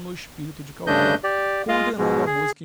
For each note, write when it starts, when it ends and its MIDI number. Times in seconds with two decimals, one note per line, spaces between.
0.87 1.15 43
0.87 1.15 49
0.87 1.15 57
0.87 1.15 62
0.87 1.15 75
0.87 1.15 91
1.24 1.62 67
1.24 1.62 74
1.69 1.89 56
1.69 1.89 65
1.69 1.89 75
1.69 1.89 77
1.98 2.25 44
1.98 2.25 47
1.98 2.25 56
2.27 2.51 68